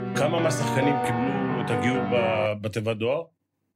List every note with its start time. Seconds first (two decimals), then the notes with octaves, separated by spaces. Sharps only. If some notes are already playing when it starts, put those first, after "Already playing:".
Already playing: B2 G3
0.15 B2
0.38 D4
0.59 A#3
0.82 B3
1.04 E2
1.26 G3
1.49 D3
1.71 B3
1.94 G2
2.16 F#3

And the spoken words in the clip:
כמה מהשחקנים קיבלו את הגיור בתיבת דואר?